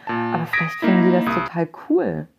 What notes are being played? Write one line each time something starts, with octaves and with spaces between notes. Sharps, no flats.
A#2 A5
D#6 G#6 A#6 B6 D7
A#3 D#4 E4
C2 D#6